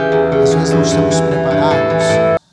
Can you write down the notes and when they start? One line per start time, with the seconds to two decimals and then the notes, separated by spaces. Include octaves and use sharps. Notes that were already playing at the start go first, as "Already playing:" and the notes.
Already playing: C#3 E3 G4
0.12 E2
0.32 C#3
0.51 E3
0.71 G2
0.91 G2
1.11 E3
1.31 E3
1.51 G2
1.70 A2 A4
1.90 E3
2.00 A4
2.09 A2